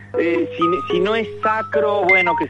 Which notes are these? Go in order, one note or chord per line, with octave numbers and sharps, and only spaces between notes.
B4
D#6
G#4
E6
D5
C7
A#5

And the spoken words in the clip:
eh, si, si, no es sacro, bueno que